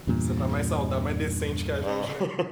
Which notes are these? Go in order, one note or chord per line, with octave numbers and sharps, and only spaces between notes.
E2 G2 A#2